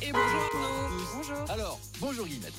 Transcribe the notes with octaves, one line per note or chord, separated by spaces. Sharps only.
G#4 A#4 B5 C6 F#6 B6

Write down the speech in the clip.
Et bonjour Bonjour à Arnaud. tous. Bonjour. Alors, bonjour Guillemette.